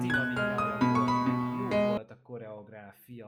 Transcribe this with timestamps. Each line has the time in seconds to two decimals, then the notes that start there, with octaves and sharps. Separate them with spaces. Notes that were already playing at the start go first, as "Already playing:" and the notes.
Already playing: B2
0.10 G#6
0.14 F#6
0.36 G#3 F6
0.58 D#6
0.81 B2 B5
0.95 C#6
1.08 B5
1.26 B2
1.71 G#3